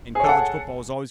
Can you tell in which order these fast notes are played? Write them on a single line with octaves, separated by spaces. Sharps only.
G#4 C#5 A4 F#5